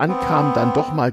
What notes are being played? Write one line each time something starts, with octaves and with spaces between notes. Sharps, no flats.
B3 C4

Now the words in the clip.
ankam, dann doch mal